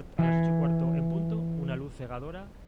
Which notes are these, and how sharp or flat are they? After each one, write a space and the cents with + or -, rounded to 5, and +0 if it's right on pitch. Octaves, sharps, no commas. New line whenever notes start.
E3 +10